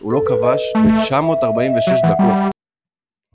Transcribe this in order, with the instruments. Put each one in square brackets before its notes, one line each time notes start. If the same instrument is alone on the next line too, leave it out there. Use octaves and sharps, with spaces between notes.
[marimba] A4
B4
D#5
D#5
[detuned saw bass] A3
[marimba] E5
E5
D#5
E5
[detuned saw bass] F#3 [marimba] E5
[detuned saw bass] E3 [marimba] F#5
[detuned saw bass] G3 [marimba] F#5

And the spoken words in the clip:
הוא לא כבש ב-946 דקות.